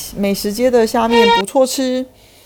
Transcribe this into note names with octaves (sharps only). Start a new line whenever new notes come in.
A#4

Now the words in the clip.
美食街的虾面不错吃，